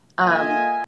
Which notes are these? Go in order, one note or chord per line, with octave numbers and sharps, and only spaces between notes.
A#3 F4 A4 D#5 E5 G#5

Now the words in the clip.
um,